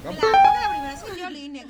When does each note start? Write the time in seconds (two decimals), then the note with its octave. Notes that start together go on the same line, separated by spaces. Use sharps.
0.23 A4
0.34 G5
0.45 G#5